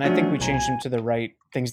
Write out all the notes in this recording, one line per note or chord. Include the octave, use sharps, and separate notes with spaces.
F3 F#3 A3 C#4 D4 F#4
C2 B2 G#5 A#5
G#5